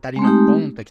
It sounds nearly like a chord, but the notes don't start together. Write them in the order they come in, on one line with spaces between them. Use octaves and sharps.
G#3 C4 A3 D#4 G4